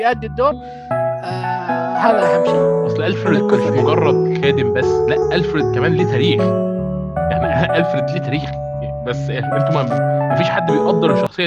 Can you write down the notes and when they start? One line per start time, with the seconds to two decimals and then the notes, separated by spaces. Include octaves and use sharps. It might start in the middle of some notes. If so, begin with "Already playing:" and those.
Already playing: F#5
0.13 D2
0.51 B3
0.90 B2 E5 G#5
1.31 B2
1.44 F#5 A5
1.69 B3 E5 G#5
1.95 F#5
2.04 E5
2.08 B3 D5 F#5
2.21 B4 D5
2.47 E3 A4 C#5
2.87 A2
3.25 G#3 G#4 B4
3.52 G#4 B4
3.65 A2
3.77 F#4 A4
4.04 E3 F#4
4.43 F#2 G#4
4.82 D2 F#4 A4
5.16 F#4
5.22 D2 G#4
5.60 A2 F#4
5.99 A2 G#4
6.38 F#3 C#5 E5
6.78 D2
7.16 E2 D5 F#5
7.42 E5 G#5
7.56 B2
7.69 D5 F#5
7.95 C#3
8.35 C#2
8.73 C#2
9.13 C#3
9.43 F#5
9.52 C#3 C#5 E5
9.90 C#3 D5 F#5
10.21 A5
10.30 B2 E5 G#5
10.69 A3 G#4 B4
11.08 F#3 B4 D5